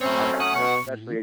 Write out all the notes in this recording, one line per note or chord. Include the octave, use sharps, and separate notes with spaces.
F#3 A3 C4 C#4 E4 C#5
F#5 D#6
B2 C#6